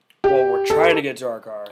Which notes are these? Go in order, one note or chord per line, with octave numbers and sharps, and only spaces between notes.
G4
A4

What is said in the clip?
Well, we're trying to get to our car.